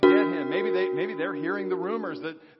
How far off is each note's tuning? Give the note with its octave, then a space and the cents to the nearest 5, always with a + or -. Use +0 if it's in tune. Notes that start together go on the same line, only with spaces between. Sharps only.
D4 -20 F#4 +0 A#4 +0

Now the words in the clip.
get him. Maybe they, maybe they're hearing the rumors that,